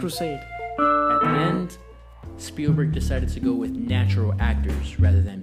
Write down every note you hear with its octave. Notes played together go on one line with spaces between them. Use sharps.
F5
D4 E6
D#3 B3 A4
D#3
D1
C4
G2
C#2
F2